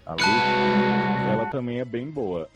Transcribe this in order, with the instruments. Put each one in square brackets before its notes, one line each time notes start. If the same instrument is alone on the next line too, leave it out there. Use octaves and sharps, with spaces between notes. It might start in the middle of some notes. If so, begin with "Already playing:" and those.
[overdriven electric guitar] C2 B4 [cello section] G#3 F#4 [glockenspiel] A5 F#6 C#7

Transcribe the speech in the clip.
a Lucy, ela também é bem boa.